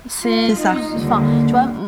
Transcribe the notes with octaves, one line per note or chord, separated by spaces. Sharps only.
F4
D#4
D#2 D3 G3 A#3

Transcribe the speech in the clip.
C'est ça. Enfin, tu vois,